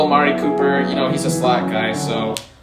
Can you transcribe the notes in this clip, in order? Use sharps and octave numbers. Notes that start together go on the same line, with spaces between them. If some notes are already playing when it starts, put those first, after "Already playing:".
Already playing: F#3
B3
E4
G#4
F#3
B3
E4
E3
E3
F#3
C#4
F#4
D3
A3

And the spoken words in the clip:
Amari Cooper, you know, he's a slot guy, so